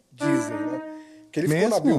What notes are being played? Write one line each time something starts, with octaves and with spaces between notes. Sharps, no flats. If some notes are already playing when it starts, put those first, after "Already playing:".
D4 E4
D4 D#4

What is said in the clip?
Dizem, né? Que ele ficou na Mesmo?